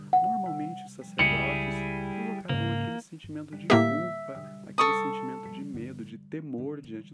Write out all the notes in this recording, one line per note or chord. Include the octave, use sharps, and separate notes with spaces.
F#5
C#2 G3 E4 G#4 C#7
G#2 C#3 A#3
A2 A#3 G4 E5
A4 C#6 D#6